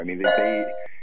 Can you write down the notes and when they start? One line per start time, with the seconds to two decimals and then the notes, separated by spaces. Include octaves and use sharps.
0.24 C5 D#5 F5